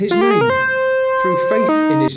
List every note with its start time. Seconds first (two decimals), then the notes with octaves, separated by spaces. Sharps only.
0.11 F4
0.21 G4
0.31 G#4
0.41 A#4
0.50 C5
1.69 D#4